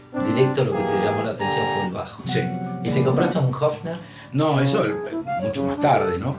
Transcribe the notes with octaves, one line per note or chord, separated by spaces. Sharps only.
C4 D4
E3 A#3 G4 G#4
D3 A#3 G4 G#5 A#5
C3 F3 F#3 B3 F#5
C#3 E3 G#3 A#3 G#4 D5
B3 D4 E4 F4 D5 F#5
C#3
G#4
E4
F5
C#5
C#3
D4
A4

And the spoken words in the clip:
directo lo que te llamó la atención fue el bajo. Sí. ¿Y te compraste un Hofner? No, eso eh, mucho más tarde, ¿no?